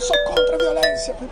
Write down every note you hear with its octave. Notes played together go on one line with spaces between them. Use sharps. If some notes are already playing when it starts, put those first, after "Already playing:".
Already playing: B4
D5
B4
B4
E5 A6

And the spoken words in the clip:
sou contra a violência. Eu falei,